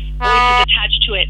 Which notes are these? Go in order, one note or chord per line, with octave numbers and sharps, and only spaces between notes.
B3